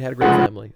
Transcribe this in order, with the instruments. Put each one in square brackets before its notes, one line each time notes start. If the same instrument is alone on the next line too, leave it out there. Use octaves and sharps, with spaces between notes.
[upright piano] F1 C#3 F3 G#3 F#5